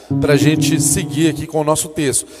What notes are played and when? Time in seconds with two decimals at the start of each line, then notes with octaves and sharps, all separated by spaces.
0.10 C#3
0.26 D3
0.41 D#3
0.57 C#3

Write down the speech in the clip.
para a gente seguir aqui com o nosso texto.